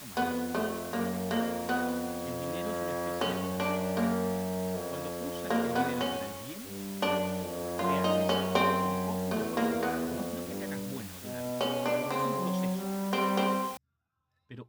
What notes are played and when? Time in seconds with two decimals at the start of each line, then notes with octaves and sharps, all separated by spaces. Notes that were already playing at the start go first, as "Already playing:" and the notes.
0.16 F2 B3
0.54 F2 A3
0.93 F#2 A#3
1.31 F2 A#3
1.69 B3
3.21 F#2 C#4
3.60 D4
3.97 A#3
4.74 F2
5.50 A#3
5.75 B3
6.01 C#4
6.65 G2
7.02 F#2 D4
7.41 F2
7.78 F#2 F4
8.04 D#4
8.29 C#4
8.55 C4
9.31 E2 A3
9.57 A#3
9.83 B3
10.07 F2
10.46 G2
11.22 B2
11.61 B2 C#4
11.86 D4
11.98 C#3
12.11 C4
12.36 F#3
12.75 G3
13.13 G3 C4
13.37 C4